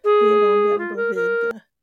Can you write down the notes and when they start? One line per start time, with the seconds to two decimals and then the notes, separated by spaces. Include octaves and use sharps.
0.04 G#4
0.78 F4
0.96 A#4
1.15 A#4